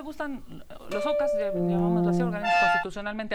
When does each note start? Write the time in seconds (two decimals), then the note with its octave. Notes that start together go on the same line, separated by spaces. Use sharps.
0.91 D5
1.54 F3
2.44 F5 A5